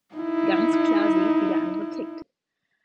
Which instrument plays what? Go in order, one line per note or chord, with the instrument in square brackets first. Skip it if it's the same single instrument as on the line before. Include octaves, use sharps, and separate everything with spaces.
[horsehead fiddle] D#4 E4